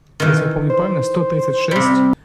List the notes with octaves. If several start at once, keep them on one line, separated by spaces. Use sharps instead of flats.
D#3 E3
C5
C3 G3